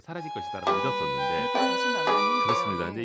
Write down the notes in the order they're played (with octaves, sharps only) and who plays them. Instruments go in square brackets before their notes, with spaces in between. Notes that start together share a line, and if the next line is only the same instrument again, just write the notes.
[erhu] G#5
[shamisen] G3 A#3 [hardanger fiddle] B4
[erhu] G5
[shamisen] C4 D5 G5 [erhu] F#6
[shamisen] D#3 G#3 G#4 [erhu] D6
[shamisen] C#5